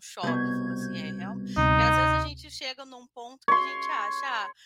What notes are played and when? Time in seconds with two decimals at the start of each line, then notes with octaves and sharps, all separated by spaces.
0.23 C2 B2 G6 G#6
1.57 D2 C3 D#4
3.48 C#5 C6